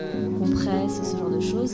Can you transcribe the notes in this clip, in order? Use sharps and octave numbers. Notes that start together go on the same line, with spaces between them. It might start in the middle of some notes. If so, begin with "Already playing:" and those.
Already playing: F#3
G#2
C#4
G#4
F#3
G#2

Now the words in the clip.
compresses ce genre de choses.